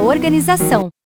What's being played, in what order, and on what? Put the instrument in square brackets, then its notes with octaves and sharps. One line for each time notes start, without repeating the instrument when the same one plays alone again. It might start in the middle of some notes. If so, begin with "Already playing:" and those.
Already playing: [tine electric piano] B2 F#3 C#4 E4 [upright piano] B3 D#4
[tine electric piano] E3
[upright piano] D#3 F#3 [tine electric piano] F#4